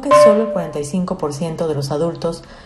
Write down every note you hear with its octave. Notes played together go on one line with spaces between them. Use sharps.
D5 C6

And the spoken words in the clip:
que solo el 45% de los adultos